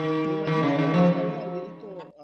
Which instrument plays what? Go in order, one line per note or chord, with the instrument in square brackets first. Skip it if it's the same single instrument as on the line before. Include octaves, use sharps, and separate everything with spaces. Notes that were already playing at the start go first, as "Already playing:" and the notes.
Already playing: [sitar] D#3
D#3
C#3
D#3
F3